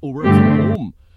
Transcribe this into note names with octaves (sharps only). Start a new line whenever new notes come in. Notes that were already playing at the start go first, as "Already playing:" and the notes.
G2 D3 G3 A3 C4 G4